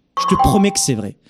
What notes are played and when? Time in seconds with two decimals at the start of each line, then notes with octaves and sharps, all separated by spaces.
0.17 C#6
0.28 C6
0.39 G5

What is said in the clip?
Je te promets que c'est vrai.